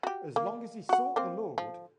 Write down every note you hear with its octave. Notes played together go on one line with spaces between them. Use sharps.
F#4 G4
A#3
F#4 F#5
A#3 C4 C5
F3